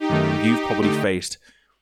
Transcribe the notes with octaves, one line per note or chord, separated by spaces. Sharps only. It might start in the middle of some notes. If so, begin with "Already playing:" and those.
Already playing: D#4 G4
F#2 D#3 A3
D3 A3 D#4 G4